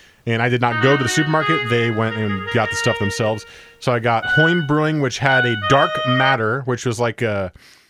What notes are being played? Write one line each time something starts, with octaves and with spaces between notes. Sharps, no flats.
D#4
F#4
D#4
F#4
G#4
A#4
G#4
A#4
A#4
F#5
F#5
D#5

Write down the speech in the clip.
And I did not go to the supermarket. They went and got the stuff themselves. So I got Hoyne Brewing, which had a dark matter, which was like a